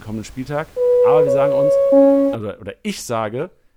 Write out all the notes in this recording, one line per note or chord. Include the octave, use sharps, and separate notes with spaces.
B4
C#5
C#4